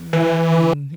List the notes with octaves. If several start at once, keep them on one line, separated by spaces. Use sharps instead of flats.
E3